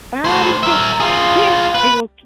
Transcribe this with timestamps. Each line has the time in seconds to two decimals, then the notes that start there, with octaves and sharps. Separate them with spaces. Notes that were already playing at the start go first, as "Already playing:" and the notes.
0.25 A2 C5
0.63 A#4 E5
1.00 F4 G#4
1.75 B4